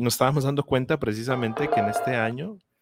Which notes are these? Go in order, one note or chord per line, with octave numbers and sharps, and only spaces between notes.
G4
D#3
F5
F5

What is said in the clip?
nos estábamos dando cuenta precisamente que en este año